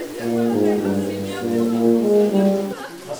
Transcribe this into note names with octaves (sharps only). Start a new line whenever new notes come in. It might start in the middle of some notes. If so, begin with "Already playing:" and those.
A#2
G#2
G2
G2
A#2
A#2
G#3
G3